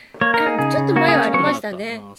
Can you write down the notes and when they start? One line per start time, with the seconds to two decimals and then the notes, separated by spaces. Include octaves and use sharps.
0.21 A#3 C#5
0.34 A#4
0.40 D#4
0.46 G#4
0.59 C#3 G#4
0.77 C#3
0.96 A#3 F#4
1.08 G#4
1.15 C#4
1.33 F#3 C#6